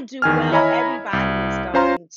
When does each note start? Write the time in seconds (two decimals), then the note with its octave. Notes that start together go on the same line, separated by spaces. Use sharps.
0.22 E2 D#3 G#5 F6
0.52 E4 C#5 D#5 G#5 A#5 B5
1.13 C2
1.74 C#4 F4 C5 F5 A#5 C6